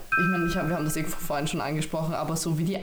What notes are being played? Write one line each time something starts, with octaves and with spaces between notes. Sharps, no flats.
E6 G6 D#7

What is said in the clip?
ich meine, ich hab, wir haben das eh vorhin schon angesprochen, aber so wie die